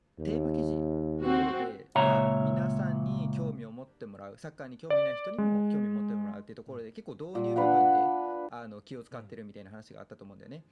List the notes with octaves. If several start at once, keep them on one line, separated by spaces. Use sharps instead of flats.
D#2
C4 F#4
C#2 A#2 C#5 E5 A#5
D5
G#3
A#2
D4 B4 F5 F#5